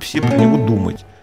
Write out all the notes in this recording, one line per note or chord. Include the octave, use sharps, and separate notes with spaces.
D#3
B2
C#4
A3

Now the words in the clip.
все про него думать.